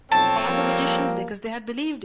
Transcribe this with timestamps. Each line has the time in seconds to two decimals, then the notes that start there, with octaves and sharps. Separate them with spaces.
0.12 B1 F2 C4 A4 C#5 A5
0.44 F3 G3 A#3